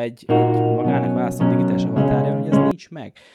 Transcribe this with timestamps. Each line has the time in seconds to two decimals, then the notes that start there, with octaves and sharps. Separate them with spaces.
0.29 A#2 A#3 D#4 F#4
0.84 B2 F#3 C#4
1.40 B2 F#3 C#4
1.96 C#3 G#3 C#4
2.52 C#3 G#3 C#4